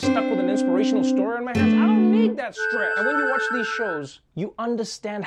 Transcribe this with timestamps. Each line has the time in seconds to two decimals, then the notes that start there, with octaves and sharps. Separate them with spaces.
0.02 C4 D4 C5
1.55 A3 B3 D4
2.57 A4 F#6 G6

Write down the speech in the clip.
stuck with an inspirational story in my hands. I don't need that stress. And when you watch these shows, you understand